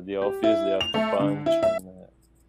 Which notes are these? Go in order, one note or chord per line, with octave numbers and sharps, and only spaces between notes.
G4
E4
F7
A3
D3
E4
E5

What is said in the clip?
the office, they have to punch, and